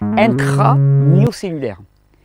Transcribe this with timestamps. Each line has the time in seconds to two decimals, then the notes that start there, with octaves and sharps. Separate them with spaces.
0.01 G#2
0.12 A2
0.24 B2
0.36 C#3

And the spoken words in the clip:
intramyocellulaires.